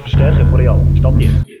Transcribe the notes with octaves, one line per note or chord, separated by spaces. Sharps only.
F#1 E2